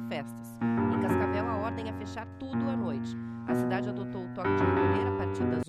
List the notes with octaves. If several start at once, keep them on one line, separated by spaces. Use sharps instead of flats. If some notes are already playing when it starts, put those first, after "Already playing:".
Already playing: A#2
A#2
G2
G2
F#2
A#2
B2
G2
F#2
G2
B2